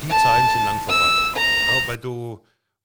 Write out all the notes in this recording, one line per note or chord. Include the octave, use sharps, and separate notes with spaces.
A5
E6
A#5